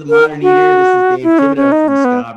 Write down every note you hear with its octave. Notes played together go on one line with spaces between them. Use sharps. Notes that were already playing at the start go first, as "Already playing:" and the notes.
A#4
F#4
E4
C#4
C#4
D#4
C#4
B3